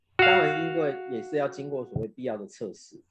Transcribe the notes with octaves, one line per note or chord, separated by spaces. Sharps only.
F#4 F5